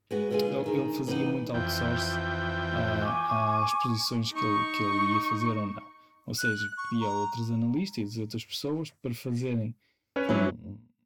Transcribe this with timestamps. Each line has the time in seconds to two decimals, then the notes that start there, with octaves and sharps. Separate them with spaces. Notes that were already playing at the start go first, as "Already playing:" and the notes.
0.11 G#3 B3 F#4
0.31 B2 D3 G#3 F4 G#4
0.64 D2 D#3 G#4
1.07 C3 E3 A#3 B3 D#4 F#5
1.54 F2 E3 G5
3.02 G#5 C#6 D6
4.32 D#4 C#6
6.38 F#6
6.77 C#6
7.01 A#5
10.16 C#4 B4 C#5
10.29 F#3 D4 E4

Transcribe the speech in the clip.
Ele, ele, fazia muito outsource às posições que ele, que ele ia fazer ou não. Ou seja, pedia a outros analistas e outras pessoas para fazerem um,